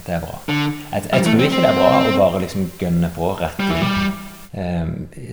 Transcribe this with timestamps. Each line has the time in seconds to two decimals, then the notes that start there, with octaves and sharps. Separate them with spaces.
0.49 D3
1.13 G3
1.26 A3
1.39 C4
1.52 C4
3.60 G3
3.70 E3
3.82 G3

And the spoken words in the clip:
Det er bra. Jeg, jeg tror ikke det er bra å bare liksom gønne på rett inn. Um,